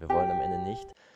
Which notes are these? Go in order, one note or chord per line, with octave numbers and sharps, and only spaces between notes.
G4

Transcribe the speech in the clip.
Wir wollen am Ende nicht